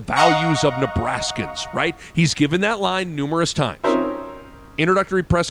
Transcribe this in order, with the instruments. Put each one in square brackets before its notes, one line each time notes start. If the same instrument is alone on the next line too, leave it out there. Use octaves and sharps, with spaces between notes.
[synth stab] D#5 F5 F#5 A#5 C#6
[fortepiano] C4 C#4 D#4 A#4 C5 E5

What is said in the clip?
values of Nebraskans, right? He's given that line numerous times. Introductory press